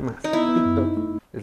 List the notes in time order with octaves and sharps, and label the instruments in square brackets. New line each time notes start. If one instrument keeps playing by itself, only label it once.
[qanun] D#4
[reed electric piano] B3 [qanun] E4
[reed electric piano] B3
F#2
D#4
A3